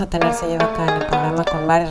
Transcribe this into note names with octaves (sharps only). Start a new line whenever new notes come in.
A#3
A3
G#4
D#4
B3
D5